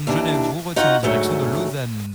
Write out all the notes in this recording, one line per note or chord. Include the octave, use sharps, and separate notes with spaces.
D#2 E3 D4
D#4 F4 F#4 F#5
D2 G#2 F#3 A3